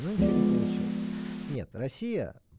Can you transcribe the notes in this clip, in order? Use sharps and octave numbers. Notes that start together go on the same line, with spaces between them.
F3 G#3 B3 D5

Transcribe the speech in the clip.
Но ничего не получилось. Нет, Россия